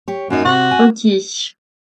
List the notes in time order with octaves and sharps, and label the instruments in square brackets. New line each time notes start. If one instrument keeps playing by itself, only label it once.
[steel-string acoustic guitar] G4 C#5
[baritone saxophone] F#2 [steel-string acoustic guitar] A#3 D#4
[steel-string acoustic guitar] C3 [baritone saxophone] F#4
[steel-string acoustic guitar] G#5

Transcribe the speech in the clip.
ok.